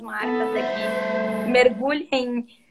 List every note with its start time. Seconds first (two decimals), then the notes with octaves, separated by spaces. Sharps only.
0.20 B3 A4
0.57 G3 A3 C5 E5